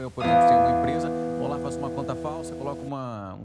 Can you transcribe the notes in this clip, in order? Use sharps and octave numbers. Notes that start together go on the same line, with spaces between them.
E2 B3 D5 F5 D#6